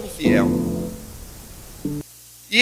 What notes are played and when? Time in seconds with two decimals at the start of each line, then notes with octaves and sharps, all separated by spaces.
0.24 F1 E2 D3 F3 B3
1.85 D3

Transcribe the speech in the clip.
infiel. E